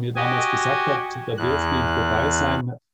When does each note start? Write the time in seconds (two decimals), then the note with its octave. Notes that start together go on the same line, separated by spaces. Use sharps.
0.16 F#4 G4 D#5 G#5
1.38 E2 F#6